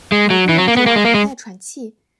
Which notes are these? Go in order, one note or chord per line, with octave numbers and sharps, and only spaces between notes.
G#3
F#3
E3
F#3
A#3
B3
A#3
G#3
A#3
G#3